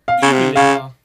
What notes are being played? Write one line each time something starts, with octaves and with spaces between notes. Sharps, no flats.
F5
C#3
C3
C#3 F5